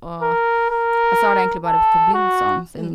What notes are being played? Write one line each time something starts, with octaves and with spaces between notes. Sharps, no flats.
A#4
A#4
A4
F#4